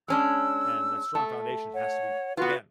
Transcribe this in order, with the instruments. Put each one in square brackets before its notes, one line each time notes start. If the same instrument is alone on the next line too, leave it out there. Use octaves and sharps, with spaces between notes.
[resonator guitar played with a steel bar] G#3 C#4 D4 [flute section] E6
[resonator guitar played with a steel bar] A3 A4
[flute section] C#5 F#5
[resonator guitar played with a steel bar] B3 F4 [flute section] F#4 B4